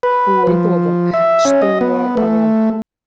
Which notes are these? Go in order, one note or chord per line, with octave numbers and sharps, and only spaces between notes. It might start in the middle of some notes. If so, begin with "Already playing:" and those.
B4
F3
E5
C#4
D#5
B3
A3